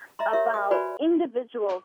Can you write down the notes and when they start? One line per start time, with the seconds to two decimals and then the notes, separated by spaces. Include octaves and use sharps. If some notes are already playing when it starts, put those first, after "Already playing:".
0.19 D#5 E5 A#5 C6
0.33 G4 A#4 C#5 E5
0.54 D#6
0.71 F#4 B4 C5 D5 G#5 B5